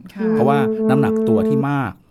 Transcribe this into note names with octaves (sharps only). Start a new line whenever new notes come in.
A3
A3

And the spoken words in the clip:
ค่ะเพราะว่าน้ำหนักตัวที่มาก